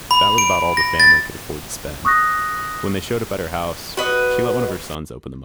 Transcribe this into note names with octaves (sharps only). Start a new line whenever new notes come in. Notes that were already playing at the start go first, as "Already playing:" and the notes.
B5
D7
A#6
A6
C#6 D#6 F#6 A#6
F#4 B4 D#5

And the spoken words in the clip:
that was about all the family could afford to spend. When they showed up at her house, she let one of her sons open them